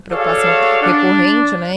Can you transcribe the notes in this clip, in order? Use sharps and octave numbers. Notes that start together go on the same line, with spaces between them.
F#4 G#4 A4 C#5 D5 F5
D4